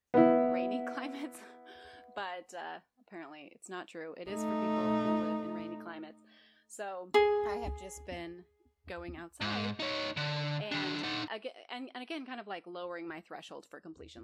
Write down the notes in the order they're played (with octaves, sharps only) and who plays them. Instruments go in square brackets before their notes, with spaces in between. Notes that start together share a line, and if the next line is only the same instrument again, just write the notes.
[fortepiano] B3 E4
[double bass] A3 D#4
[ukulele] G#4
[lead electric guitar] G#2
D#4 C#5
D3
D#3 D4
D#4 F#5